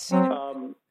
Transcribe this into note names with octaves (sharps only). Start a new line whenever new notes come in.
F#3 C4